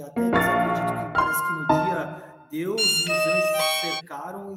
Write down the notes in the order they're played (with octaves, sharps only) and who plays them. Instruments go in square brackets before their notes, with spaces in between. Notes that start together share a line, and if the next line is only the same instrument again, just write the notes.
[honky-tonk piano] A#3
A#1 F5 C#6 A6
C6 F6
D#3 D#5 A5
[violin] F6
[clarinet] D#5 [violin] E7
[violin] G5 C#6